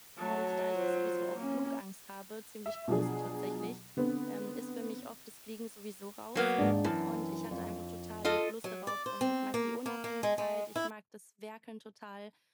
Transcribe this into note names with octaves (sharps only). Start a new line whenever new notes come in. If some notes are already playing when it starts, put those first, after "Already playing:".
F#3 A3 A5
F4 C5
A#3 C#4
E5
B2 F3 F#3 D4 G#4
D3 B3 C4
F#3 A#3 B3
D#2 G#2 D4
F#2 E3 B3 A5
F2
F4 A4 D#5
F#3
D5
C5
C4
A#3
A#3
A#3
G#3
G#3
E4